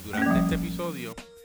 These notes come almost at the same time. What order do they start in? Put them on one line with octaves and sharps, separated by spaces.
A3 C#4 A#3 F3 G3